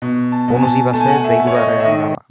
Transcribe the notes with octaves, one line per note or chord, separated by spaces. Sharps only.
B2
A5
B2
G#5
A5
A3 A5
G#5
F#5
G#5
E5
A3
C#5
D#5
E5
D#3 D#5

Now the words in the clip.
অণুজীব আছে যেগুলারে আমরা